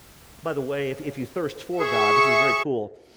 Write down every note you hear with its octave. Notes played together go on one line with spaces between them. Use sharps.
G#4 E5 C#6